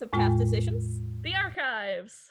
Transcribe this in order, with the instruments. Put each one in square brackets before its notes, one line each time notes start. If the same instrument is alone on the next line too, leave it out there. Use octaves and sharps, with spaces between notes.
[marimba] E2 A2 G#3 F4 G5 G#5